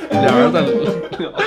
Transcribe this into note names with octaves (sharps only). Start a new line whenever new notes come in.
A2 C#3 G#4 B4 D5 G5
B3 C#5 D5 F#5
F#3 C5 C#5
A#4 C5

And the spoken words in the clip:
俩人在聊。